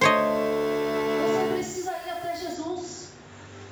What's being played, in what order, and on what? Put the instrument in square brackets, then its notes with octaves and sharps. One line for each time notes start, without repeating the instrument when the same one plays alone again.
[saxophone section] D2 A3 [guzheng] C5 C#5 D#5